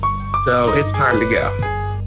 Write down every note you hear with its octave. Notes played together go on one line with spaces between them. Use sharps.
C#6
D6
D#4
G#4
B4
G#4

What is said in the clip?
So it's time to go.